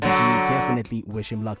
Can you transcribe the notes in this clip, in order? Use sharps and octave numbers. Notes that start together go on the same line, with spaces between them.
D3 F#3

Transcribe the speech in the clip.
We do definitely wish him luck.